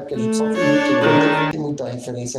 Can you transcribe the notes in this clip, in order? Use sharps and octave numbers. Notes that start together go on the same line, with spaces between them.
A3
D4 C#5
D#3 D4